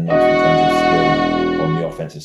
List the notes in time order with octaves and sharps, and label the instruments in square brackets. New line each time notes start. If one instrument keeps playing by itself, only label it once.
[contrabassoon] E1 [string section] F#4 [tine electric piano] D#5